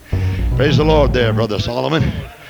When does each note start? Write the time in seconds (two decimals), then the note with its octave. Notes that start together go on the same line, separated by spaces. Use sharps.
0.13 F#2
0.38 A#1
0.51 B2
0.67 E3
0.81 A1
1.06 G1
1.20 A2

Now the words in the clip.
Praise the Lord there, Brother Solomon.